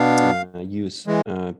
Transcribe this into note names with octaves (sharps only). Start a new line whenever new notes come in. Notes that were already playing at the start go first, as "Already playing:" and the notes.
Already playing: B2 B3 D4 F5
E3 G#3